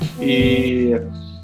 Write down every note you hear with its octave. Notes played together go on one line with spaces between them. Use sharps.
B3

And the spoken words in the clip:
e